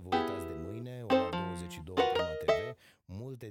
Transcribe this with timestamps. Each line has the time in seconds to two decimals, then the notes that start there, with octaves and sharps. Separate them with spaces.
0.12 B3 E4 G4 G#4
1.10 C4 D#4 A4 C5
1.33 F3
1.97 F4 F#4 A#4 B4 F#5
2.15 A#4 D#5
2.48 A4 D#5 E5